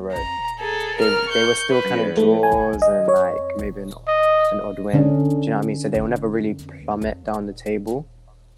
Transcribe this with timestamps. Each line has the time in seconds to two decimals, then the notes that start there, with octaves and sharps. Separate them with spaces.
0.13 A#5
0.60 G#4 A4
0.97 A#4 F6
1.29 C#6 G6
1.71 B4
2.17 A3
2.43 G#5
2.82 D#5
3.09 C#5
4.08 D#5
4.93 D3 C#4 D4